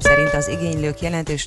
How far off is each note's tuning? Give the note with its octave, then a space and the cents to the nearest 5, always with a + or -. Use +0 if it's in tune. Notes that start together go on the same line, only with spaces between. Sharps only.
D5 -40